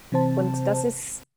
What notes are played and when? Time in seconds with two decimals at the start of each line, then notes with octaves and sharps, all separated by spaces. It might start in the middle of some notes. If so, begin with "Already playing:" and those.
0.12 C3 E3 C4 C5 A5